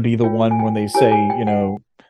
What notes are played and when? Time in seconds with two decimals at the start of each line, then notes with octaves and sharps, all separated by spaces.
0.24 F4 A#4 C#5 G5
0.51 G#5
0.59 G5
0.94 E4 G4 A#4 C#5 G#5
1.12 G#5
1.30 G5
1.47 F#5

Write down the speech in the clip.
be the one when they say, you know,